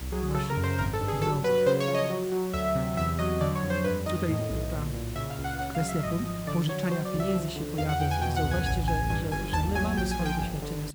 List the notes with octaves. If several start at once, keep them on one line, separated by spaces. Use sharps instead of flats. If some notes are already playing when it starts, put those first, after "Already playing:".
Already playing: C2
F#3 G#4
C#3 A4
A#4
F#2
C5
G#1 A#4
A4
G2
G#4
F#3 A4
F#3 B4
C#3 C5
C#5
F3
D#5
F#3
F#3
D2 E5
C3
E2 E5
F#3 D#5
D3 D5
C#5
F2
C5
G2 B4
D#3 D#5
A2
B1
A#2
A#2
C#3 E5
F5
C#2
F#5
C#3 F#5
F5
F#3
E5
G#1 D#5
F3
D3 D5
F#3 C#5
F#3 C5
D5
C#2
E5
F3
D3
E2 F5
F#5
E2 G5
G#5
B2 G5
F#5
C#2
G#5
A1 G#5
A1 G#5
G2 G#5
G1 G#5
D#2 A5
F#3 G#5
A#1 G5
G#5
F3
G5
G1
D3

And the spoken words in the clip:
waszych wrogów. Tutaj ta kwestia pożyczania pieniędzy się pojawia. Zauważcie, że, że, że my mamy swoje doświadczenia z